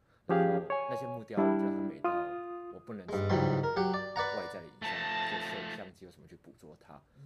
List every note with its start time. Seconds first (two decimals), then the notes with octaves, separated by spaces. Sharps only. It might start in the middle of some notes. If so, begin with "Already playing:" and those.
0.29 F3 C#4 G4 G#4 F5
0.70 C#5 G#5
1.37 G3 D4 E4
2.04 F4 D#6
3.09 G2 G#3
3.30 C#2 G#2 E3 F#3 G3 C6
3.64 A#4
3.76 F#3 G4 F#5
3.94 D5
4.16 B4 D5 F#5 A#5
4.82 F3 A3 A5 A#6